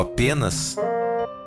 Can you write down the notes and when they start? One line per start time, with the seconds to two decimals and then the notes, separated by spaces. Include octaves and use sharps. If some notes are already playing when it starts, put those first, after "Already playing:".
Already playing: F4
0.22 D#3
0.53 C4
0.77 G#3
0.82 F3 A#3